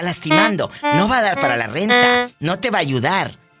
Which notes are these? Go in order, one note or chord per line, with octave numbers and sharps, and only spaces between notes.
D#4
D4
C#4
B3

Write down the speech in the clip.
lastimando. No va a dar para la renta, no te va a ayudar.